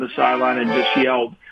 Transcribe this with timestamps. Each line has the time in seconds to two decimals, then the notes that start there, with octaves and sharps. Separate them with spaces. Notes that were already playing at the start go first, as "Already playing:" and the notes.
0.17 D#4 F5
0.66 A4 C5 C#5 F#5 G5 D6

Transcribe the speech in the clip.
the sideline and just yelled,